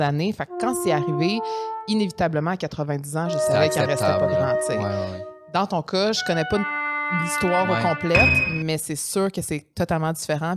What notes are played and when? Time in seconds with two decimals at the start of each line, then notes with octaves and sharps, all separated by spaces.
0.51 F4
1.35 A4
3.25 D#4 F#4 D#5
6.17 F#5
6.54 D4
8.15 D#7